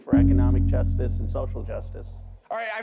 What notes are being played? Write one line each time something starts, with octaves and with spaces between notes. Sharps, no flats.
F1 C#4